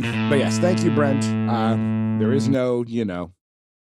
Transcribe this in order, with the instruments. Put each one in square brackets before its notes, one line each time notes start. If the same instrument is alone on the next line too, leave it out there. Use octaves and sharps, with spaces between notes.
[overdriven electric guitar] A#2
A2